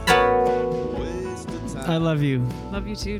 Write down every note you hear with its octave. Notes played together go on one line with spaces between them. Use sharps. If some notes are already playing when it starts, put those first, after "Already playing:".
B3 F#4 A#4 C#5 A5 B5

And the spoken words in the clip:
I love you. Love you too.